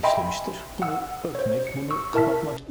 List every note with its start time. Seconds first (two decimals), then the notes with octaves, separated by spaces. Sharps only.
0.03 D#5 E5 G5 G#5 B5 C6
0.82 F#5 E6
1.35 C5 C#5
1.67 C#7
1.91 C#6 E6
2.14 E4 A#4 E5 A5 F6 B6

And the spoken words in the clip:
işlemiştir. Bunu örtmek, bunu kapatmak